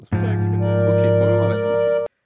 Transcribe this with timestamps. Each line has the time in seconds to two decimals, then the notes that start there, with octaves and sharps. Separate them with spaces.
0.12 G#2 F3
0.60 A#4 D5